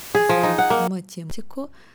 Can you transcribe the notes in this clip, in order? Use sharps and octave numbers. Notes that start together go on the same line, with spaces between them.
G#4
F3
D#4
F#5
A#3